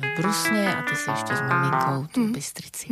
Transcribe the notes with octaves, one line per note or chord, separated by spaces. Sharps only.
G#4
E3
E4
B3
D4
A2
G#3
F3
C3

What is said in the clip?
v Brusne a ty si ešte s maminkou tu mm. v Bystrici.